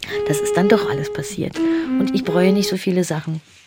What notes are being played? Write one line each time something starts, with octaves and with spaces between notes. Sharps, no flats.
G#4
E4
C4
G#4